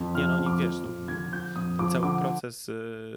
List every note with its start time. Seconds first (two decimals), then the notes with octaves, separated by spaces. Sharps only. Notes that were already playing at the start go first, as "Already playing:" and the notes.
Already playing: F2
0.15 F3 F6
0.38 F2
0.46 D6
0.61 F3
0.85 F2
1.08 D3 G#6
1.32 F3 G6
1.56 F2 D#6
1.79 F3 D6
2.03 D3 D6